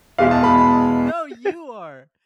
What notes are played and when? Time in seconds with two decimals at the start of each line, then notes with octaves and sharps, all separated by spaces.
0.18 E2 B2 G#3 F5
0.31 A5
0.44 B5